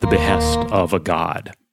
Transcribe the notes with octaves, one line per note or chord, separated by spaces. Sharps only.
D1 D#2 D#3 A#3 A#5 C6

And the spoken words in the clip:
the behest of a god.